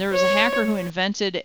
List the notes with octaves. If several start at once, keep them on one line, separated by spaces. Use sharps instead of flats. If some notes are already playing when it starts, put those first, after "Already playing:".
C#5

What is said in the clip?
there was a hacker who invented